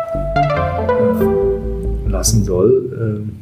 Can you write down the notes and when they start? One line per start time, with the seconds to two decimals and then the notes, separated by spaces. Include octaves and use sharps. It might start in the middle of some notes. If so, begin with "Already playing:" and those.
Already playing: E5
0.14 G1
0.36 D3 F5
0.43 E5
0.50 D5
0.56 F2 C5
0.78 A3
0.89 B4
0.99 A3
1.21 A1 G4
1.42 A1
1.63 A1
1.85 A1
2.06 A1
2.27 A2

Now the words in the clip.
äh, äh, lassen soll.